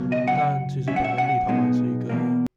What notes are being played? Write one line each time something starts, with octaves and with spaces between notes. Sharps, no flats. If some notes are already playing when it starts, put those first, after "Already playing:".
Already playing: C#2 B2 F#3 A#3
D#5
F#2 C#3 F#5
B1 B2 G#3 C#4 E5
F#5
E5
F#5
B1 B2 G#3 B3 D#4
E2 B2 A#3